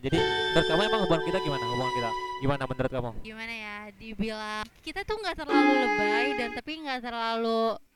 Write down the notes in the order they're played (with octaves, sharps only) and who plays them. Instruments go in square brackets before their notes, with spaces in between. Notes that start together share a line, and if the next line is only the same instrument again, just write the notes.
[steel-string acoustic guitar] F#4 A4 [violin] G6 A6
[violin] B5
[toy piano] D4 F4 A4 [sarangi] G#4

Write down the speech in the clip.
Jadi menurut kamu emang hubungan kita gimana? Hubungan kita gimana menurut kamu? Gimana ya? Dibilang kita tuh nggak terlalu lebay dan tapi nggak terlalu